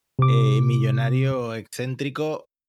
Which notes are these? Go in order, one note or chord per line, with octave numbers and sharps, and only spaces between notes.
C3 D6